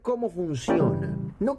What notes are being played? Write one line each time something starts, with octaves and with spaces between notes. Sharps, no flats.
A#3 C#4 E4 G4 D5
C#3 E3 G3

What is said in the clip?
cómo funcionan. No